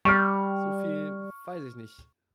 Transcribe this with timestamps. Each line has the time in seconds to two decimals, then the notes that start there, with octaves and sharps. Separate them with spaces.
0.05 G3 C#6 F6